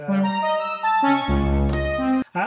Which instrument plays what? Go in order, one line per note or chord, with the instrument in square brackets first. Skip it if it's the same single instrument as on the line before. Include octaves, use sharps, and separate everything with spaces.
[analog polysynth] G3
A#5
D#5
E6
A5
C#4
C#6
C#2
D#5
C4